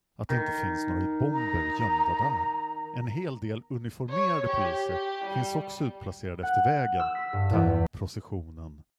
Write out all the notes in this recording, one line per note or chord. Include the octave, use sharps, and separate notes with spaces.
D#3
A#5
C#5
G4
G4
G3
F#5
E6
B6
G2
E2